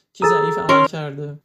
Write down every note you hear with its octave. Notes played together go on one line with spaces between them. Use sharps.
G#4 A4 A#5 D#6 E6 A6
C#4 A#4 C6